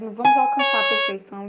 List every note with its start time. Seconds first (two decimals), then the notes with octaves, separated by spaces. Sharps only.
0.25 G#5
0.60 C#5